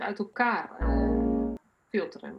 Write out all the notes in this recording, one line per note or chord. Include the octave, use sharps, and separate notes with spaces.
A#1 G#3 A#3 C#4